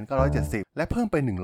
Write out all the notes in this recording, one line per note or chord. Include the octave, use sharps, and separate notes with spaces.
D2